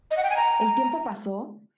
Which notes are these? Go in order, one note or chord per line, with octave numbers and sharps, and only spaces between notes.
D#5
F#5
G5
G#5
A#5